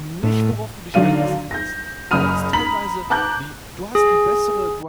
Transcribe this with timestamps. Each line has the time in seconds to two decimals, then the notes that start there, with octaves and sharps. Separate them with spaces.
0.23 A2
0.94 D3 D#3 F#3 D4 F5 D#7
1.51 G6 A#6
2.11 F#1 F#2 B5 D#6 F6 D#7
2.53 A#5 B5 B6 F#7
3.10 A5 A#5 D6 F#6 G6
3.95 G#4